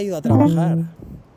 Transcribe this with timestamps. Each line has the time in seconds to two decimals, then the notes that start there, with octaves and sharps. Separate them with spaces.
0.25 A#3
0.30 A2
0.35 C4
0.40 D4
0.45 E3